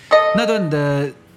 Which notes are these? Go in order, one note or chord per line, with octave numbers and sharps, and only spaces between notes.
A4 D#5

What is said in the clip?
那段的